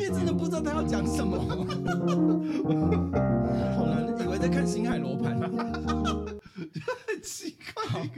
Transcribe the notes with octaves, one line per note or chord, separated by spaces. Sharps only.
F#2
F3
F#4
D#2
D#2
D#2
D#2
F#3
F#3
F#3
C#3
F3
F3
D#4
D#4
C#4
D#3
F2
C#4
C2
A#2
C2
C2
A#3
A#3
A#3
D#2
F3
G#4
F3
A#3
F#3
A#3
F#3
A#3
D#2
D#2
G#3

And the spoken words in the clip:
因为真的不知道他要讲什么。好难，以为在看星海罗盘，很奇怪。